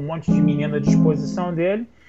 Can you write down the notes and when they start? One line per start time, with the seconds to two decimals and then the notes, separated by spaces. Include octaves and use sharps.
0.28 F3 G#3 B3 D4
0.87 E3 G#3 C4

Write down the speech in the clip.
um monte de menina à disposição dele.